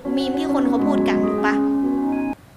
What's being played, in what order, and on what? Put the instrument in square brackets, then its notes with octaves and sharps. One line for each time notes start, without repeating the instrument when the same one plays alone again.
[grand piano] C#4 [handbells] F#4
[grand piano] C#4 [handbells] F#5
[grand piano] C#4 [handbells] F#4
[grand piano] C#4 [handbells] D#4
[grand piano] B3 [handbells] F#5
[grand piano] G#3 [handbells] F#4
[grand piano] F#3 [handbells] F#4
[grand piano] G#3 [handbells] F#4
[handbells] G#4
C#4
C#4
C#4
[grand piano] B3 [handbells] F#4
[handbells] C#4 [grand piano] D#4
[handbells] G#5